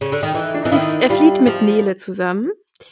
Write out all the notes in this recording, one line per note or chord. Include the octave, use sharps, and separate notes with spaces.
C#3
D3
D#3
E3 D#4
D4
E3 D#4
D#3 E4
G3 F4
F3 G4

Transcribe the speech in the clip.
Sie, er flieht mit Nele zusammen.